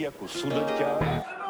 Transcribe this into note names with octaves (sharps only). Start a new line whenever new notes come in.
F4
A#3 C#4 D#4
G4 G#4 D#5
D#1 D#2 B2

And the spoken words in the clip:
jako sudeťák